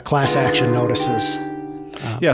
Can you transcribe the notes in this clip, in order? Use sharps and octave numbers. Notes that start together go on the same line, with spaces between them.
D3 G#3 B3 F4
D#4
F4
G4